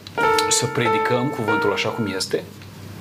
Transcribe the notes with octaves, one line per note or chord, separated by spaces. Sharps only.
A#4
A4
A4
A#4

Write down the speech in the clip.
să predicăm cuvântul așa cum este,